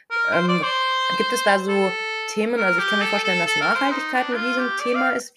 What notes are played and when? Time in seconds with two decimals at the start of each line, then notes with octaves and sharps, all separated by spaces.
0.11 A#4
0.33 C5
0.48 D5
0.63 C5
1.68 A4
2.57 A#4
2.79 G4
3.01 A4
3.24 A4
3.47 A4
3.61 A#4
3.76 C5
3.91 D#4
4.14 D4
4.35 F4
4.58 G4
4.80 D5
4.95 F5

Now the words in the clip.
Ähm, gibt es da so Themen, also ich kann mir vorstellen, dass Nachhaltigkeit ein Riesenthema ist.